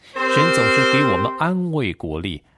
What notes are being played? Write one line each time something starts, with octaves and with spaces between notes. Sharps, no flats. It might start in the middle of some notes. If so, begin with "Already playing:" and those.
C4 G4 A#4 C5